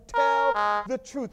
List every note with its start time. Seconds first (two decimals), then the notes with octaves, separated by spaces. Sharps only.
0.14 A#4
0.54 G#3